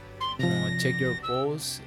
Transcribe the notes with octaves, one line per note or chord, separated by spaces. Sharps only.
C6
C3 F3 A#6
E6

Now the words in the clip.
Como check your pulse.